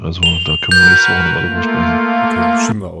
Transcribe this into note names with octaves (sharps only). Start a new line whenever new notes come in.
F7 G7
F#4 A#4 B4 G6
A3 A#3 F4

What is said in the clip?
Also da können wir nächste Woche nochmal drüber sprechen. Okay, schieben wir auch.